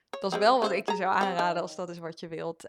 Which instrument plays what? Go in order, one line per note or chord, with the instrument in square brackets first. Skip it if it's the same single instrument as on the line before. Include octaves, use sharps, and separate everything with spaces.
[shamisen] C#5
G3 G#3 C4
C#3 C5 E5
G#4 A#5
G3 C4
D#3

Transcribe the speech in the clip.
dat is wel wat ik je zou aanraden als dat is wat je wilt.